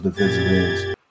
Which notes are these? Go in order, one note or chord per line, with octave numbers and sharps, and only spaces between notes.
F#2 A#2 G4 G#6 A6